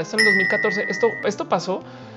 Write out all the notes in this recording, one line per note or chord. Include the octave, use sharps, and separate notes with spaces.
A#6 B6